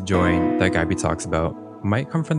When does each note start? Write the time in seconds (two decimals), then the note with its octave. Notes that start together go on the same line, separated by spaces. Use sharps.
0.14 B3 D#4 F4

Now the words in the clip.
join that Gabby talks about might come from